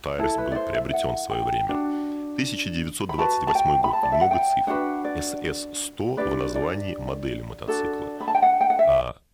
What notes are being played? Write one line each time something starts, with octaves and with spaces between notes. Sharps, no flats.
E4 A4 A5
B4
D5
C5
E5
F#5
G5
D4 F#4
B5
F#4 B4 A5
A5
G5
B5
A5
D5
E5
F#5
G5
D4 F#4 B4 F#5
D5
D4 G4 B4 D5
D5
D4 F#4 A4
B5
A5
G5
F#5
G5
F#5
E5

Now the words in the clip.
Tires был приобретен в свое время. 1928 год, немного цифр. SS-100 в названии модели мотоцикла. А